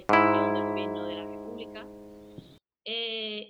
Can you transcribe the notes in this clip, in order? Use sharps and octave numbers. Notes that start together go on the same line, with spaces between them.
G#2 E4